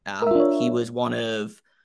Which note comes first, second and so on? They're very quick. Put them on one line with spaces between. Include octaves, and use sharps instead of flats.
A#4 E5 F4 D4 C#5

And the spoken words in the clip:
Um, he was one of